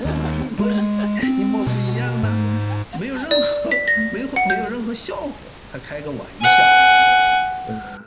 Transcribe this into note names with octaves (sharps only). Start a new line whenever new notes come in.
D#2
G#3
C4
B2
G#2
D5
B6
A#6
F#5
G6
F#5 G#5